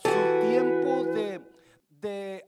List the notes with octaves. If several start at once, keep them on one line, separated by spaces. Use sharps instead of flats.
E3 F#4 G4 A4 B4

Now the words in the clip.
su tiempo de, de